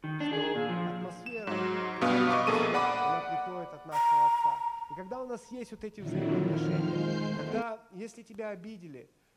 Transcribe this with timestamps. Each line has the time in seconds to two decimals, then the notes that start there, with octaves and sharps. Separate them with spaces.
0.04 D#3
0.20 D4
0.33 G#4
0.56 A#2
0.69 F3
1.26 E7
1.47 G#2 F#3
2.01 G2 B2 B3 F5 D#6
2.31 D#5 C#6 D6
2.47 A#1 A#3 G#4 A4 D#7
2.74 D5 F#5 B5 D6
3.93 A#5
5.96 F2 A#2 D3 D#3 F#3 E4
6.43 F2 D#3 F3 F6
6.76 G#3 C5 G6 C7
7.27 A3 B3